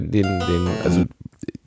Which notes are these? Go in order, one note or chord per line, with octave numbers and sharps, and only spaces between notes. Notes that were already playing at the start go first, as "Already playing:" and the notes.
F5
B3
A2
F2